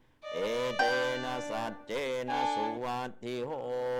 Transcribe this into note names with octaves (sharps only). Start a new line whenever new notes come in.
D5 D#5
D4 G5
D4 A4 G#5